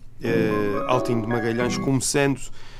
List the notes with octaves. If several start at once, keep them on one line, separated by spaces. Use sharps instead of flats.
C3 D#3 F3 A#3 C4 C#4
C#4 C6
C#5 C#6 D#6
D4 E4 F#4 G4 C#5
D5 F#5 G#6
B1 E3 G3 B3 C#6 C7